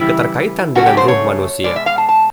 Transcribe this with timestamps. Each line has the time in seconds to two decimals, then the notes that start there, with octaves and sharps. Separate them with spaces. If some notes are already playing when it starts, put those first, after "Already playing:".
Already playing: C#3 E3 G3 E4
0.75 C#3 F#3 A3 F#4
0.86 G4
0.97 C5
1.08 C#5
1.64 B2 G#3 D5
1.76 E5
1.86 F5
1.98 A5
2.09 A5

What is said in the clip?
keterkaitan dengan ruh manusia.